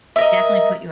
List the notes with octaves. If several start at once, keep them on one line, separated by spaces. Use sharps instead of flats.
A#4 D#5 E5